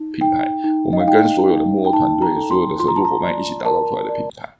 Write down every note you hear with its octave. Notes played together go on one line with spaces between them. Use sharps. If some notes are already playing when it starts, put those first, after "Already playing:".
Already playing: D#4
D#4 G5
D#4
D#5
F5
D#4 G5
D#4
G5
D#4 A5
A#5
A4
C6
F4 C6
A#5
A5
A#5
D5
A#4 A5
D5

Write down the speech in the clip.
品牌，我们跟所有的幕后团队、所有的合作伙伴一起打造出来的品牌。